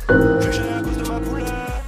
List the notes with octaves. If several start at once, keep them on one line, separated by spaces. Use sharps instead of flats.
A1 G#2 C4 A#4 F#6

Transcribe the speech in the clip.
Jugé à cause de ma couleur,